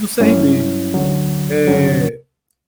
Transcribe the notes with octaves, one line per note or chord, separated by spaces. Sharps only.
G2 F#3 C#4 E4
D2 D3 F#3
G2 D3 F#3 C#4